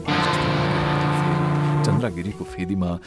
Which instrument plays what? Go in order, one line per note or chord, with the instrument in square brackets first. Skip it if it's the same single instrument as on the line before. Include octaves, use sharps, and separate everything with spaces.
[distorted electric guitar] D3 F3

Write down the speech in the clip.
भए जस्तो लागिरहेको थियो फेरि। चन्द्रगिरीको फेदीमा